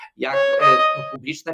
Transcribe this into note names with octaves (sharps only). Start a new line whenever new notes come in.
C#5
D#5